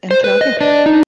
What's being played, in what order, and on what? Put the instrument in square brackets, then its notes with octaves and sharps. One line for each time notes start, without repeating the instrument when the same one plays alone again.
[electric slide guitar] C5
B4
D#5
D4
D#4